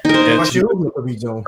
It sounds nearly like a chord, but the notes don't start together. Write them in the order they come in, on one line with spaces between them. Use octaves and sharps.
D#4 A#4 C5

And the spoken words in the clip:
No właśnie Czyli równo to widzą.